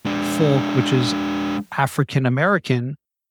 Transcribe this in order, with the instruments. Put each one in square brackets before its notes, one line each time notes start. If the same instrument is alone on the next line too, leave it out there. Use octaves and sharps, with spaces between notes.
[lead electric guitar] G#3 D4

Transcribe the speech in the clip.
folk, which is African American.